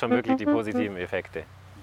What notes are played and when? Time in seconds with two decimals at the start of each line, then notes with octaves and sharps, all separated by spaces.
0.10 B3
0.29 C4
0.46 D4
0.74 B3